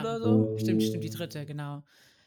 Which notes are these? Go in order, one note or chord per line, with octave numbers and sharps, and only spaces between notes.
A2
A2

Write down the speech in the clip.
oder so? Stimmt, stimmt, die dritte, genau.